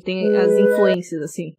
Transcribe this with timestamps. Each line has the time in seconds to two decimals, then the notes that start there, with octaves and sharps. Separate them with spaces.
0.21 G#3 B4
0.68 D#5